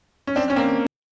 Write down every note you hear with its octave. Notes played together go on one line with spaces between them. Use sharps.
C#4
C4 D4
C#4
A#3 C4